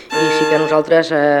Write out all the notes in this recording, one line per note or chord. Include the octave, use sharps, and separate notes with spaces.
D#3 A5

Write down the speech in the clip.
i sí que nosaltres, eh,